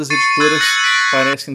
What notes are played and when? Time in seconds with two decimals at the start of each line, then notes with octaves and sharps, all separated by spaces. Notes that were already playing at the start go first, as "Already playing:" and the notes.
0.10 C#6 A6 C7 C#7 D#7
0.40 E6 F#6 G#6 A6 D#7
0.61 F#6 A#6 C#7 D#7 F#7
0.84 B6 D7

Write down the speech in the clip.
as editoras parecem